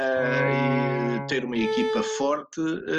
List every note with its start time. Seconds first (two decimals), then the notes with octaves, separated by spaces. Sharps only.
0.17 C#3
1.57 A4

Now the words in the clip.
e ter uma equipa forte,